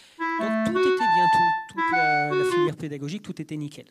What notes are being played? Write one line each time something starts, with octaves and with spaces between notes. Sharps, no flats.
E4
A3
F#4
A5
E4
F#5
F#4
F4